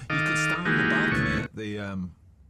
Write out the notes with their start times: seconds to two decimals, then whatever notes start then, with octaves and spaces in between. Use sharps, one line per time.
0.10 D#3 A4 D#5 F5 D6
0.65 E3 G#3 A#3 D#4 F#4 G4
1.12 D2 B2 E3 A3 C#4 C#6